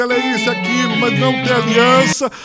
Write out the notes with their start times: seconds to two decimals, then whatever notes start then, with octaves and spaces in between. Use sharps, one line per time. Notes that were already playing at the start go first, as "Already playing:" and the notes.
0.12 C4 A4
0.32 A3
0.38 A4
0.45 F3
0.52 F#3
0.65 F#4
0.71 F3
0.91 D#3 C#4
1.01 C3
1.11 C#3
1.18 C4
1.30 C3
1.44 A3
1.50 D#3
1.69 F#3 A#3
1.83 F3
1.96 D#3 F#3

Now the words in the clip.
ela é isso e aquilo, mas não tem aliança,